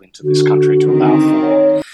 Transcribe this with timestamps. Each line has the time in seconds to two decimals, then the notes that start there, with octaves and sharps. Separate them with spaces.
0.23 D3 F#4
0.85 D#3 C4
1.42 C#5